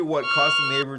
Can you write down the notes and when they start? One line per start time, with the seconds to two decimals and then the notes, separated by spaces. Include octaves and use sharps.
0.22 C#6 F6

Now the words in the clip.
what caused the neighbor